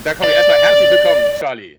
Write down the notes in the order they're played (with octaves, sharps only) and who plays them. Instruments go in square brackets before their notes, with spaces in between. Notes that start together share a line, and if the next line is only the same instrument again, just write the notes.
[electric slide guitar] D5